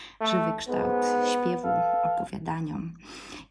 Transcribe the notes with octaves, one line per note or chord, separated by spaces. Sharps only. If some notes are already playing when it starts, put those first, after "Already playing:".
A3
G#2 B3
A4 B4 F5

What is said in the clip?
żywy kształt śpiewu, opowiadaniom.